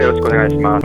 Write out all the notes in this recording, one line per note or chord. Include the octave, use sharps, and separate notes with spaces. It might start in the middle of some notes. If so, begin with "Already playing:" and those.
Already playing: E2 A4
D3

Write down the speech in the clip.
よろしくお願いします。